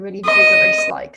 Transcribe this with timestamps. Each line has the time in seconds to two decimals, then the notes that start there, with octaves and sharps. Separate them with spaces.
0.25 D#5